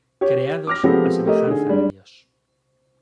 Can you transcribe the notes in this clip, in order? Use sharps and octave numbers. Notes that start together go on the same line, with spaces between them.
G4 C#5
D6 F6 A#6
F3 G#3 B3 C4 G4 A4
A3 G4 A#4 D#5
D3 D#4 G#4
G3 G#3 D4